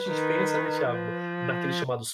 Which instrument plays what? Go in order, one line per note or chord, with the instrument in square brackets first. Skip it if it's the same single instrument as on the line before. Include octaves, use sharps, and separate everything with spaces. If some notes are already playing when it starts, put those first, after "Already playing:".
Already playing: [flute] B4
[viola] D#3
F3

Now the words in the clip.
gente pensa, né, Tiago, naqueles chamados